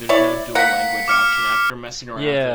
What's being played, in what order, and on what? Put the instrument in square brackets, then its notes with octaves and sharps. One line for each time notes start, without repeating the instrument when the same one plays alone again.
[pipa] E4 C#5 D5
[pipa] A#3 F#5 [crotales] B6 C#7
[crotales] D6 F6 C#7